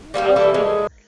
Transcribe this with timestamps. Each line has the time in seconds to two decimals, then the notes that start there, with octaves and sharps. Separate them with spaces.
0.14 G3 A#3 E4 G4
0.36 E3 G3 E4 A4
0.54 G#3